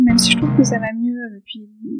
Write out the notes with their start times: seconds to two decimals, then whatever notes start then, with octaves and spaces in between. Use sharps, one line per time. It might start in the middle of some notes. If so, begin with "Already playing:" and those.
0.09 B2 F#3 A#3
0.41 C3 D#3 G#3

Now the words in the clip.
même si je trouve que ça va mieux depuis